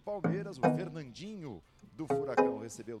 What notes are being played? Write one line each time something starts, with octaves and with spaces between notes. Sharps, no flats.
A1
D#3 E3 B3 D#4
C#3
C4 G#4 B4 D#5